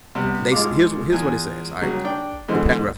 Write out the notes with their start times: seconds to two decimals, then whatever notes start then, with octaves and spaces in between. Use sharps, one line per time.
0.15 C3 G3 B3
0.52 G#1 G#3 F4 F5 D6
1.12 E2 F4 G#5
1.81 C#3 F#3 G3 A#3
2.04 D4 D5 G5
2.48 B2 D3 E3 G#3 C5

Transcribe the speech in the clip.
They here's here's what it says. All right. The paragraph